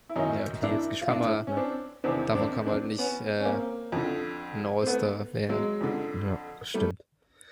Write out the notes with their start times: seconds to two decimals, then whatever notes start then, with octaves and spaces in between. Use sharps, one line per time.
0.09 E4
0.16 F#2 D#3 C#4 D#4
0.63 D4 E4
1.01 F4
1.09 D4 E4
1.47 C#4
1.57 C4 D4
2.04 E2 C3 D#3 C4 D4
2.35 C4 D4
2.66 C4 D4
2.98 B3 C#4
3.40 C#4
3.45 A#3 C4
3.92 F2 D3
4.82 C4
4.87 A3 B3
5.49 F#3 G#3
5.81 F2 D3
6.74 G3 A3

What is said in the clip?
Ja, die klar. er jetzt gespielt kann man, hat, ne? Davon kann man halt nicht äh, einen All-Star wählen. Ja, das stimmt.